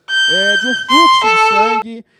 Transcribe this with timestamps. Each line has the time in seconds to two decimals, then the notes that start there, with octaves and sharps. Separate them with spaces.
0.10 G6
0.89 C6
1.24 A4